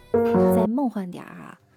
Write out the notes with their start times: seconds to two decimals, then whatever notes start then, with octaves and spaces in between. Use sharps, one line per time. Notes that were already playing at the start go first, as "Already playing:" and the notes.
0.14 A#3
0.34 F#3